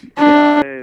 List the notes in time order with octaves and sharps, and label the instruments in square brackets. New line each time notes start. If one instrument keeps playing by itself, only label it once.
[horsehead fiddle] D4